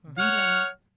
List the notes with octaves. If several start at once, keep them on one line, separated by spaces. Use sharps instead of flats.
C#5 F#5 F6